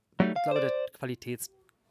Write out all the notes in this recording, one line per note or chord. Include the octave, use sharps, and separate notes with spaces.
F#3 G3 A3 C#4 D#4
F5
C5 D5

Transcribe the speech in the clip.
ich glaube, der Qualitäts